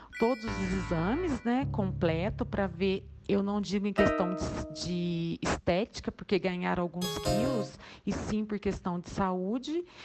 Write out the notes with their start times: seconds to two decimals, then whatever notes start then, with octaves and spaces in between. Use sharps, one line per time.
0.13 F#6 B6 D7
0.47 A1 G2
1.61 D1 C#2 G#2 C#3
3.98 D#4 A#4 D#5 E5
7.02 G#4 C#5
7.25 C3 D#4 F4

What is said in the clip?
todos os exames, né, completo, para ver eu não digo em questão de, de, estética, porque ganharam alguns quilos, e sim por questão de saúde,